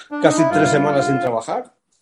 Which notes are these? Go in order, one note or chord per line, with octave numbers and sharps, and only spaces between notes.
D4
D#4
E4
G2 F4
G2
D3